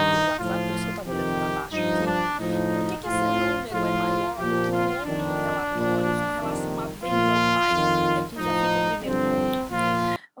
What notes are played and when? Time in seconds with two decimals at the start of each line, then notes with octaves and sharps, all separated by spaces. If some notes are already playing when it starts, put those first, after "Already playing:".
Already playing: G2 D#3 D#4
0.39 A2 F3 F4
1.06 F2 C3 D#3 G4
1.72 G2 F3 D#4
2.06 D4
2.39 A2 F3 D#4
3.05 A2 F3 F4
3.72 A2 F3 F4
4.38 A#2 F3 G4
4.72 F4
5.05 F2 D#3 D4
5.72 A#2 F3
6.38 F2 C3 D#3
7.04 A#2 F3 F4
7.71 F2 D#3
8.37 A2 F3 D#4
9.04 G2 D3 F3 C4
9.70 A#2 F3 F4